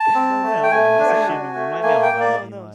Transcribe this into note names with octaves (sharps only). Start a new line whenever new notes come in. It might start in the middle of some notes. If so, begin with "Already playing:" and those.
Already playing: A5
C4
A3
G5
A3 G#5
D4
F#4
A3
A#3 G#5
G5
A#3
D5